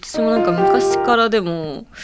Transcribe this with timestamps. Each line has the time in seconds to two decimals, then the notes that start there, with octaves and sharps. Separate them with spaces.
0.14 D#4
0.36 F4
0.58 G4
0.74 G4
0.91 A#4